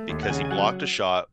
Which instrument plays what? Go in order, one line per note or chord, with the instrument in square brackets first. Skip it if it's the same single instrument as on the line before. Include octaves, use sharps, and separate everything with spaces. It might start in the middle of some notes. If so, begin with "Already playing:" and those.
Already playing: [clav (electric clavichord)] A3
D#2
F#5
C#3 G#5
G#5
F#3 F#5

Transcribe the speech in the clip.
because he blocked a shot